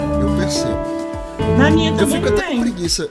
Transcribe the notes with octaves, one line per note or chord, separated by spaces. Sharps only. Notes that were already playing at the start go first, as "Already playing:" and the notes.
Already playing: D2 D3 G#3 C#4 D4
E4
F#2 E3 G#3 A3
G#3